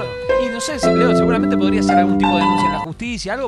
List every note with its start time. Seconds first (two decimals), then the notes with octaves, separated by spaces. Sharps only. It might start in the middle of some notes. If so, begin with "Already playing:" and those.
Already playing: B4
0.29 C5
0.82 F2 E5
1.36 G2
1.62 G2
1.89 F5
2.23 A5
2.41 B5
2.58 B5